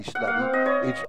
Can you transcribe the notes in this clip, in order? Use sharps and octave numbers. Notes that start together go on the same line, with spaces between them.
A#3 F#5
F5
C4
D#5
C#5